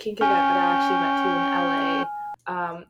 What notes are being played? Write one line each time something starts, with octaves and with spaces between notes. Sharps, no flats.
C#4 G5 G#5 F6